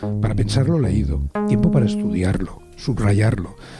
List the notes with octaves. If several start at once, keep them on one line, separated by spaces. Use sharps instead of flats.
G#2
C#2
G#3